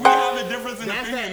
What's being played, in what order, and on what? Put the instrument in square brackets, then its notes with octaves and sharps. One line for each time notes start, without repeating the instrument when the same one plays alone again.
[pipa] G#4 C5 F#5 G5